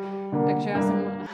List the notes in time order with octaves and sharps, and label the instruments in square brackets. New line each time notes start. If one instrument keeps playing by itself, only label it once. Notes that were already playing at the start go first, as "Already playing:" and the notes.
Already playing: [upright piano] G3
[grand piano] D3 A#3
[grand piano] G2 [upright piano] A#3